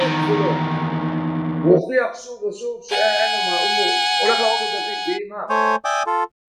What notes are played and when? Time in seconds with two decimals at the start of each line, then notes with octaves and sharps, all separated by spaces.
0.01 E2 D#3
2.90 F#5 G#5
5.50 A3 C5 C#5 G#5
5.85 D5 E5 G5 G#5 D6 D#6
6.07 F4 A4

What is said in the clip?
הגבולות. הוא הוכיח שוב ושוב שאין לו מה, הוא הולך להרוג את דוד, ויהי מה?